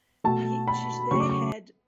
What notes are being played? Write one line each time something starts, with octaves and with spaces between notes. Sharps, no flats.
B2 A3 A5
B5
C#3 F#3 A3 C#6
D6
C#6